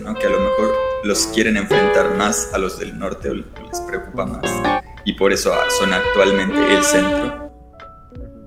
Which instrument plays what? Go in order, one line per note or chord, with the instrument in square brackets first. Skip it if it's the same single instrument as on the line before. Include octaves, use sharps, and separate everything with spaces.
[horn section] C5
A2
[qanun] G#4 B4 D5 G#5
[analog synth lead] F4
B2
[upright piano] A#1 [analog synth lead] G3 [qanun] C5 C#5
[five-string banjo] D4 [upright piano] C5 G#5 A6 [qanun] G5 C#6
[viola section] B4
D4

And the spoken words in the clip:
¿no? Que a lo mejor los quieren enfrentar más a los del norte o les preocupa más. Y por eso ah, son actualmente el centro.